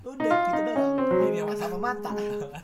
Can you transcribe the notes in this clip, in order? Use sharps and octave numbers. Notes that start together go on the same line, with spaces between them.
D#4
F4
D#4
C#4
C4
F#3
G#3
G#3